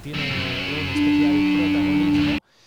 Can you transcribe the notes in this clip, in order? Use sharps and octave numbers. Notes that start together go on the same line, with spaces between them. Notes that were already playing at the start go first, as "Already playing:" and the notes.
F#2 C4
B1 F#2
D4
D2